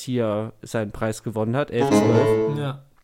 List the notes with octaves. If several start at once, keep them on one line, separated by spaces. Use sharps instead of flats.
C#3
G#2
A2
A2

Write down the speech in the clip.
hier seinen Preis gewonnen hat, elf, zwölf. Ja.